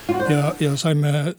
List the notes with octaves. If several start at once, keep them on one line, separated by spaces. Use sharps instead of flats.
F4
F#4
C5
D4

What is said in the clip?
ja, ja saime